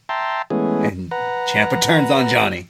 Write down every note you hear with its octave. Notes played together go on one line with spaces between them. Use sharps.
E5 G5 A5 A#5 C6
E3 G#3 A3 B3 C#4 G#4
B4 F#5 A#5